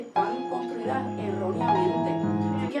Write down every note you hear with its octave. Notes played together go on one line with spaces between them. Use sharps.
F3 G#5
F3
G#2
G#2
E3
A#5
G#5
A#5
E3
G#2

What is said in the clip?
están construidas erróneamente. Así que